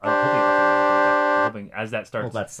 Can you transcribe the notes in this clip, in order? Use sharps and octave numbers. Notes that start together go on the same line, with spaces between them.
D4 G4 C5